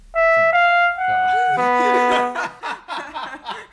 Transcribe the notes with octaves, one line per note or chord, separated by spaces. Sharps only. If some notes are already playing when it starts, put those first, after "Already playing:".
E5
F5
F#5
B3